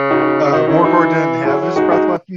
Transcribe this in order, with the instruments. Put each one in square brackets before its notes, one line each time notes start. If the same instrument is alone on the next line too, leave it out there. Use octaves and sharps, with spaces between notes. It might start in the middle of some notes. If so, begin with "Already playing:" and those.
Already playing: [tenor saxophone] C#3
[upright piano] D#4 F#4
D#4 F#4
[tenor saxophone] C#3
[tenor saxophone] D#3 [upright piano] D#4 F#4
[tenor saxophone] D#3 [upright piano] C#4 E4
[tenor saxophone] E3 [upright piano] D#4 F#4
[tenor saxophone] F#3 [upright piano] E4 G#4
[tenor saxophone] F#3
[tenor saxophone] G#3 [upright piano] D#4 F#4
[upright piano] D#4 F#4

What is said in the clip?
uh, Morgor didn't have his breath weapon